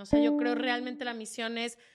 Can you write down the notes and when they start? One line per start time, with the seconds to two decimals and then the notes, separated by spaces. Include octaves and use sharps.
0.13 D4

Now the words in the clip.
O sea, yo creo realmente la misión es